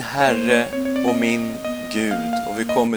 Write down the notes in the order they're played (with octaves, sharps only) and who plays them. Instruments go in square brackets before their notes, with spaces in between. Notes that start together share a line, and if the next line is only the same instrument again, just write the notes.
[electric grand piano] C#5
[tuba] A#3 [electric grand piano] C5
[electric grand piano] C#5
[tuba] C4 [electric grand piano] C#5
[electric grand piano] C#5
D5
D#5
[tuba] B3 [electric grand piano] D#5
[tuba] A#3 [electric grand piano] F5
[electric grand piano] F5
[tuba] A#3
[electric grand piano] D#5